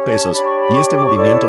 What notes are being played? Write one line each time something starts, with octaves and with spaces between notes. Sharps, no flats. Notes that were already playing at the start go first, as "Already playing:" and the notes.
Already playing: C#4 G4 C#5
A5
D4 G4 C#5 B5
C#6
B5
C#6
D6
C#6
E4 A4 C#5 D5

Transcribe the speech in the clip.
pesos, y este movimiento